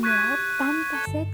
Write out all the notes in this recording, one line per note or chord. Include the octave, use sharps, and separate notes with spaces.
C#6 F#6 G#6 B6 D#7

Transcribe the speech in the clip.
me daba tanta sed